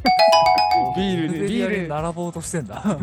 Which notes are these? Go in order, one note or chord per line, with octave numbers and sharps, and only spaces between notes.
F#5
E5 G#5
G#5 B5
F#5
G#5
F#5